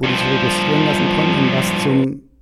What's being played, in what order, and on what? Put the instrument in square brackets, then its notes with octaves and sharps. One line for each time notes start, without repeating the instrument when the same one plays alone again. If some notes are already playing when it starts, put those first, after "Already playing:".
[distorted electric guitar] G2 F3